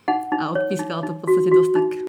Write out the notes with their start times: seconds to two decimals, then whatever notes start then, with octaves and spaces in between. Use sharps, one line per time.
0.08 D#4 F#5
0.32 D#4
0.55 C#5
0.79 D#4
1.03 D#4
1.27 F#4
1.52 F#4
1.75 D#4